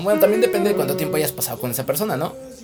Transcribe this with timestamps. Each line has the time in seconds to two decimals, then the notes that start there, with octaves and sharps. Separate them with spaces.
0.13 D#4
0.22 G#4
0.34 F#4
0.44 F#4
0.54 F4
0.63 G#3
0.73 F#3
0.84 F#3